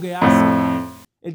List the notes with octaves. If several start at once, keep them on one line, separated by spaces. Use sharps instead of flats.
F2 A2